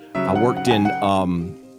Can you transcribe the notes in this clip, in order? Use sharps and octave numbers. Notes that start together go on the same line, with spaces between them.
C#3 F#3 E5
F#5
F#5
F#5
G#5
F#5